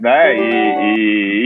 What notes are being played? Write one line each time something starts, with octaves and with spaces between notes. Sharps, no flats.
G3
G4
F#5
D4
C#5